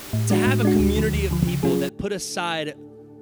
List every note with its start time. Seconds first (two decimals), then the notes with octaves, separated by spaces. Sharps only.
0.13 A2
0.30 G#3 D4 F#4
0.46 A2
0.63 G#3 D4 F#4
0.79 D2
0.96 D3 F3
1.13 D2
1.31 D3 F3
1.47 C#3
1.63 F#3 C#4 F4 G#4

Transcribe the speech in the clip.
to have a community of people that put aside